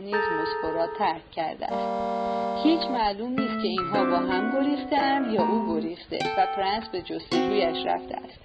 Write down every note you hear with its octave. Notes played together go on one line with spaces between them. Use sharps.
G#4 A4 A#5 G6 A6
G3 A#3
A3 E5
C#3 E6
G#3 C4 D4 F4 F#4 C5 E5 D6
B4 F#5 C#6
C#4 D#4 E4 G#4 D5
A3 B3 G4 A#5 B5
A4 G5
C4 F#4 C#6